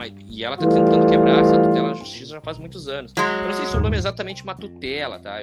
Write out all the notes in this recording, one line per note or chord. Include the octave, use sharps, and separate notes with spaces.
E3 G3 A3 F4
F#3 G#3
D#1 G#2